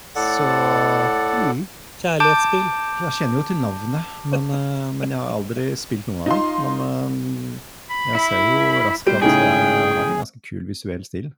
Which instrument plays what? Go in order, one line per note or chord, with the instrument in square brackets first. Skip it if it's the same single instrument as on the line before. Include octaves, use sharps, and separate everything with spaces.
[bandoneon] A2 A4 D5 F#5
[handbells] A5 D6 G6 D7
[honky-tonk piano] D#4 F4 C6
[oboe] B5
[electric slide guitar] E4
[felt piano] G3 G4 D7 [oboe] C5
[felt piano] A2 C#3 D#4 [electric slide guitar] G#4 [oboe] G5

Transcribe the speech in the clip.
Så mm. Kjærlighetsspill. Jeg kjenner jo til navnet, men, men jeg har aldri spilt noen av de. Men jeg ser jo raskt at det er, har en ganske kul visuell stil.